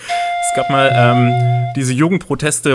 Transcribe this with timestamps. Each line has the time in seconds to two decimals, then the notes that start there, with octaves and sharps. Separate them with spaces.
0.09 F5
0.90 B2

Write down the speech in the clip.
es gab mal ähm, diese Jugendproteste